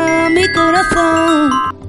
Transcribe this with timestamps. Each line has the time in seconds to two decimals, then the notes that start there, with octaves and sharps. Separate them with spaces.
0.08 C7
0.26 B6
0.43 G#6
0.57 D#6
0.76 G6
0.97 D6
1.17 F7
1.28 E6
1.51 C6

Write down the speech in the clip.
a mi corazón,